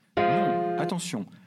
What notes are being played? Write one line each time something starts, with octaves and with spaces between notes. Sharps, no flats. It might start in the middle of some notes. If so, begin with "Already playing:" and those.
F3 G#3 F4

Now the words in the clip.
Non, attention.